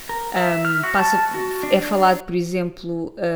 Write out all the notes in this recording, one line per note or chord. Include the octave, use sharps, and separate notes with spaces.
A#4
E5
F6
F#4
A5
F#4
D4